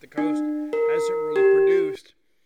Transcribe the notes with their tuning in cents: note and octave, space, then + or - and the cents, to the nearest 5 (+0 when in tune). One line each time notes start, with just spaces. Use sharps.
D4 +40
A#4 -10
G4 -10